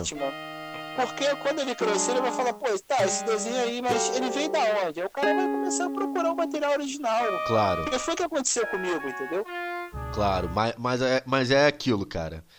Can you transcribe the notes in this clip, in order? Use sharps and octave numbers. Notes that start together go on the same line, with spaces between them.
D#3 D#5 F5
F#3 G#3 D4
G3 G#3
G3 F#4 G4 A4 C5 F5
C#4 G#4
D#5 D6
E4 A#4 G#5
F#4 C#5 G#5
F4
C#2 B2 D4 G#4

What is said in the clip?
Batman. Porque quando ele crescer, ele vai falar, pô, tá, esse desenho aí, mas ele veio da onde? Aí o cara vai começar a procurar o material original. Claro, O que foi que aconteceu comigo, entendeu? claro. Mas, mas, é, mas é aquilo, cara.